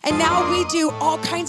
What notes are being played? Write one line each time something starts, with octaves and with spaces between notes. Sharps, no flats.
F2 G#2 C5 D#5 A5
F2 A#3 D4 D#5 C6
D#5
A2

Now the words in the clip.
and now we do all kinds